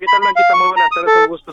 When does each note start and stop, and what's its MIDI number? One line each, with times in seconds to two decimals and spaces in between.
0.07 0.17 83
0.22 0.31 83
0.36 0.53 77
0.53 0.70 85
0.76 0.87 82
0.91 1.02 87
1.06 1.25 69